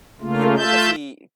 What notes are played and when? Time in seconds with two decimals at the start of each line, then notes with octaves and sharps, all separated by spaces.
0.21 C#3 A3 A#3 F4
0.57 A3 F4 E5 A5 G6